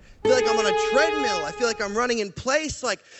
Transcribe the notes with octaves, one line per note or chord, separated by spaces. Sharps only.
G#4 A4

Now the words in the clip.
I feel like I'm on a treadmill. I feel like I'm running in place, like